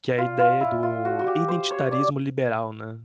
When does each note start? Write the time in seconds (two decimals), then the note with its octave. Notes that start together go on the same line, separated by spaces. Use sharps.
0.18 F4
0.39 F4
0.61 E4
0.83 F4
1.05 F#4
1.19 F#4
1.27 G4
1.48 C5
1.71 C#5
1.91 D5